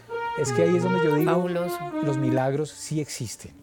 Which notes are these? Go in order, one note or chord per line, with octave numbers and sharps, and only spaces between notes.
A#4
G#4
A#4
F#4
F4
D#4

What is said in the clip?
Es que ahí es donde yo digo, Fabuloso. los milagros sí existen.